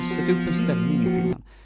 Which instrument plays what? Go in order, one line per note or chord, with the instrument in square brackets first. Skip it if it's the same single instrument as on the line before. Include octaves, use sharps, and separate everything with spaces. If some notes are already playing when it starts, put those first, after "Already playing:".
Already playing: [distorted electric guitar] F3 [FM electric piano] B3
[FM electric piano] F#4
A#3
F#4